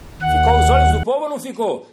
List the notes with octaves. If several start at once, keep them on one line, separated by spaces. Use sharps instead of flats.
D#2 F#5